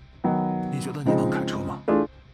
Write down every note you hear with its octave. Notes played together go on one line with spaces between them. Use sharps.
D#3 F#3 B3
C#3 F3 G#3 C4 D#4
E3 A3 D4 F4 G#4